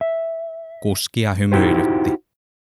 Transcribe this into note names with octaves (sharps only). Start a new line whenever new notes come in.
E5
D#4 E4 F#4 G4 C5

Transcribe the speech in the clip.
Kuskia hymyilytti.